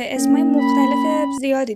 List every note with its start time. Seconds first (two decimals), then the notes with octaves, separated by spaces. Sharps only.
0.16 A#3 C#4
0.59 B5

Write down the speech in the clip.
اسمای مختلف زیادی